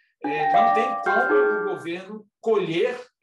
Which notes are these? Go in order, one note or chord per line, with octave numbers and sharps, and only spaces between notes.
D4
G5 A#6
D5 F5 D6
G4 G5 C6 F6 G6
D#4 G#4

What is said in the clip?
é, não tem como o governo colher